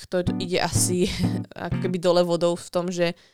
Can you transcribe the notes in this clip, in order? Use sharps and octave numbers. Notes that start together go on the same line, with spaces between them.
A2 F#3 B3 D4
A2 F#3 B3 D4
A2 F#3 B3 D4
C3 F3 A#3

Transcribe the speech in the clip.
to ide asi ako keby dole vodou v tom, že